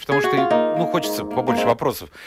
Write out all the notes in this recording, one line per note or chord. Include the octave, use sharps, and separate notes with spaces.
G#4
F#4
F4
A#3 D#4
A#3
G#2
A#3
A#3
G#3 C4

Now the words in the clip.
потому что, ну, хочется побольше вопросов